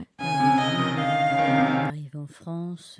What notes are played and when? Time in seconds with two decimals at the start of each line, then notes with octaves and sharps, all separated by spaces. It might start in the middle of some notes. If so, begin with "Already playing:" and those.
0.20 C#3 G#5
0.32 C#3
0.40 C3
0.59 C#3 D#5
0.79 D#3
0.99 F5
1.31 C#3
1.39 D#3
1.48 C3
1.58 C3
1.68 C#3